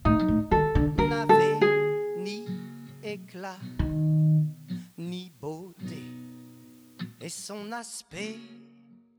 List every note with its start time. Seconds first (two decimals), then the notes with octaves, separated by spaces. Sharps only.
0.05 A2 D#4
0.28 A2
0.51 D#3 A4
0.75 D3
0.98 D3 A#4
1.29 A4
1.61 G#4
3.79 D#3